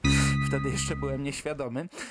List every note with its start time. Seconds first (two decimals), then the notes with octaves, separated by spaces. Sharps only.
0.04 C#2 D#6 B6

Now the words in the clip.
wtedy jeszcze byłem nieświadomy.